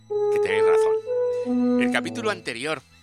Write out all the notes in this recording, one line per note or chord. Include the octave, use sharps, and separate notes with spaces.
G#4
A4
B4
B3
A2